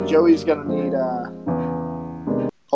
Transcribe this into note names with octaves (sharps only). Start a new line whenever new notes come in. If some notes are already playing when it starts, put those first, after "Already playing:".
Already playing: F#2 D#3 G3 A#3 D4
F3 G#3 C4
E2 C#3 E3
C3 D#3 G#3 B3 D4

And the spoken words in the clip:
Joey's gonna need uh, a